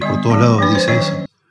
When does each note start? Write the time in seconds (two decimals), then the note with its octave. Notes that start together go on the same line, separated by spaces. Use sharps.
0.01 D3 G3 B3 D5
0.30 F3 G#3 C4
0.59 F3 A#3 D4 B4
0.75 C5
0.88 D#3 F#3 A#3 C#4 C#5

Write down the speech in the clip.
por todos lados dice eso.